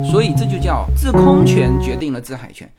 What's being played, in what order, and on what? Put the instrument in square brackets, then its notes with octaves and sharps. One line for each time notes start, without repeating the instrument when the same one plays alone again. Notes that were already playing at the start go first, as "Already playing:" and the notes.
Already playing: [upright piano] C#3
[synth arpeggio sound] D#3
C3
C2
C2
[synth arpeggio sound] D#3 [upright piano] F#3
[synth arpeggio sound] C3
C2